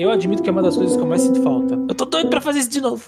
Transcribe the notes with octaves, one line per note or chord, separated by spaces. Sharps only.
G4
G4
E4
F4
E4
D4
B3
B3
C4
B3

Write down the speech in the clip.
eu admito que é uma das coisas que eu mais sinto falta. Eu tô doido pra fazer isso de novo.